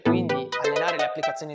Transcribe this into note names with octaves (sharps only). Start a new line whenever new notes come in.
A2 E3 B3 A4
G4 B4
B4 D#5
A4 C5
B4 D#5
C5 E5
D#5 F#5
E5 G5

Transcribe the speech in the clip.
quindi allenare le applicazioni